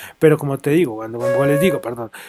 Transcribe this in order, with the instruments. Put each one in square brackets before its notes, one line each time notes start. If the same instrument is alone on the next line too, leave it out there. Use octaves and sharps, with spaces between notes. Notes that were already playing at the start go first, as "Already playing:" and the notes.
[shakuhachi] C#5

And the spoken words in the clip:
pero como te digo, cuando, les digo, perdón,